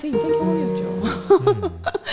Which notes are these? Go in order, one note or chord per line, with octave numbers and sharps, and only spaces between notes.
D#3 A#4
A#4
F#3
D#3
F2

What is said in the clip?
제 인생 경험이었죠. 음.